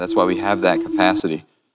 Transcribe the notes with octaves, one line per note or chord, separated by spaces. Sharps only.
E4
D#4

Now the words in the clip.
That's why we have that capacity.